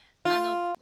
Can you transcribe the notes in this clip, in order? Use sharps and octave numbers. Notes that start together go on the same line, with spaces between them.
F4